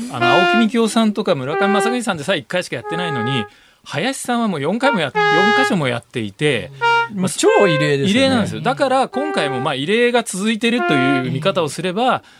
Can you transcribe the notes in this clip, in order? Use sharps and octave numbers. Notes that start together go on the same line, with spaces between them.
F4
G4
G#4
A#4
G#4
A#4
C5
G4
F4